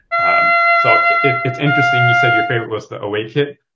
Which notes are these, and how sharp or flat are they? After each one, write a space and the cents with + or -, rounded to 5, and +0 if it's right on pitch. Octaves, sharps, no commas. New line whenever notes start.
F5 -35
F5 +10